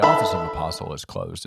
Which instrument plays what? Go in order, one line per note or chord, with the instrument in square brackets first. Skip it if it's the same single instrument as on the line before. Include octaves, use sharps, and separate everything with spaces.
[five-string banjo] A4 E5 B5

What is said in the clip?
office of apostle is closed.